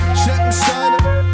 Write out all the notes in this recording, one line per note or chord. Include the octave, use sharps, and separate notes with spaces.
F#5
G#5
F5
G#5
A#5
C#5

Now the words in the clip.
schleppen Steine,